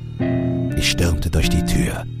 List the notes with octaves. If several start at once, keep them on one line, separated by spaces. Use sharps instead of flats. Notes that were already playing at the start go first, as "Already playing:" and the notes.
F2 B2 C4 F4 D#5 E5
C2 D4
F3 D4 F4